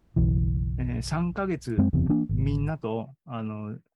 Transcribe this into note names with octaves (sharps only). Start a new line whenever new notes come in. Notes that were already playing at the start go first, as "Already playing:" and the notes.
F#1 B1 E3
F#2 G#3 C4
F#1 E2 C3
E3 A#3 D4
G#1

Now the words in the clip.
えー3ヶ月 みんなと、あの、